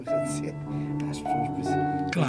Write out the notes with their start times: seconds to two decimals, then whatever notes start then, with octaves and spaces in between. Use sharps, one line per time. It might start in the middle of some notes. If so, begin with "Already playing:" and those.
0.07 D3 E5
0.26 D2
0.47 D3
0.66 D2
0.86 D3
1.07 D2
1.26 D3 F#5
1.46 F#2
1.66 D3 F#4
1.86 F#2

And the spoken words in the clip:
agradecer às pessoas por isso. Claro